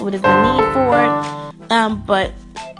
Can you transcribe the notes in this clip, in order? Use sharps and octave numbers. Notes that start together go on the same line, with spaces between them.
G2 D3 C5
A4
D3 D4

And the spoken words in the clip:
What is the need for it? Um, but